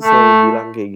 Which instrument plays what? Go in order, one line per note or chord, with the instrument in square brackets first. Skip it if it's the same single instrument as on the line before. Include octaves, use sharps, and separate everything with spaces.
[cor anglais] A3